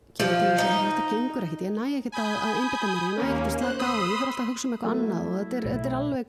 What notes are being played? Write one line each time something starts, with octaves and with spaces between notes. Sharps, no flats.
F3
D#4
G#5 B5 D#6 G6
D#2 A#3 C#4
C5 F#6
B5 C6 D#6 E6
F#3 A3 E4
B1 A2